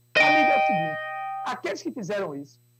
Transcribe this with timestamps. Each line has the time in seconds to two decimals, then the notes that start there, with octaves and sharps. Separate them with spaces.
0.17 D#5 G5